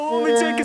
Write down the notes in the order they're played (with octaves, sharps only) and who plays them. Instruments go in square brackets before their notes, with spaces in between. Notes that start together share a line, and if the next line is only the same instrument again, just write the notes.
[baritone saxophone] A#3
A#3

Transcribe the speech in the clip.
only take a